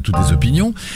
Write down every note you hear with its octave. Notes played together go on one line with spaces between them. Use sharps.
D2 C3 D#3 G#3 G5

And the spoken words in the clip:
toutes les opinions,